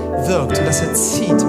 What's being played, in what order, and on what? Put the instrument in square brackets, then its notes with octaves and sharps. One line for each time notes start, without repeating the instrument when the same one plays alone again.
[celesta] C5 F5 G#6
[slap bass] F#2 C#3 [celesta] G4 D5 [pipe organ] E5 A6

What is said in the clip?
wirkt und dass er zieht.